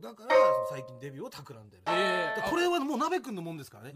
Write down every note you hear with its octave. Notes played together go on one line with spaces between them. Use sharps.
C5 C#5 D#5 A#5
G#3 A3 A5